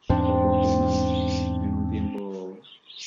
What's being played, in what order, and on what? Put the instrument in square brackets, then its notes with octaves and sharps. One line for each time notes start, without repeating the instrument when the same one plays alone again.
[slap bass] E2 G#2 G#3 [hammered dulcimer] C4 D4